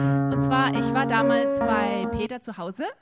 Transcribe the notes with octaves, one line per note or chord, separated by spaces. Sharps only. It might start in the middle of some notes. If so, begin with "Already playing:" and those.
Already playing: C#3
C#3
A#3
C#4
A#3
A#3